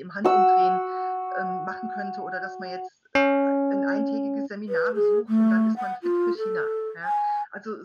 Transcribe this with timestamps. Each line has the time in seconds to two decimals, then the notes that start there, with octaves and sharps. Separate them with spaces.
0.24 F#4 E6
3.15 C#4
4.68 B4
4.94 G#4
5.28 A3
5.76 F#5
6.02 F4
6.37 A4
7.03 G#5